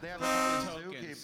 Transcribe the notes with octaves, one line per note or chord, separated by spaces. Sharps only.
C4 D#4